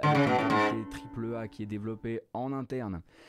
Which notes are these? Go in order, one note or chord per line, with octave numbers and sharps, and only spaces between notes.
D3
C#3
B2
A2
G#2